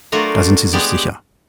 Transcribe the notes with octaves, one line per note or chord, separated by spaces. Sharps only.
F#3 A3 D4 F4 F#4 A#4
G#3 B3 G4 D5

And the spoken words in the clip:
Da sind sie sich sicher.